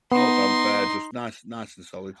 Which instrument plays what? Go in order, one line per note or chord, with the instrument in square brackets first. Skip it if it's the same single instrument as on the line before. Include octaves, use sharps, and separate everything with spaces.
[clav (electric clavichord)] B3 [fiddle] D#4 C6